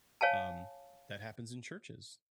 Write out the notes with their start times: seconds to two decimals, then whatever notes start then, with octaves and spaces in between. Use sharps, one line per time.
0.21 C#5 F5 G#5 A5